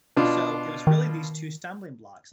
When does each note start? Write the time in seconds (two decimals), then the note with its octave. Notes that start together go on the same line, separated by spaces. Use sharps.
0.17 B2 D4 F4
0.87 D#3